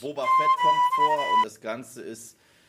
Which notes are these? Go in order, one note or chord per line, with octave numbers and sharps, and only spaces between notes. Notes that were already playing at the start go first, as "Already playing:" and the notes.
C6
B5
C6
B5
A#5
B5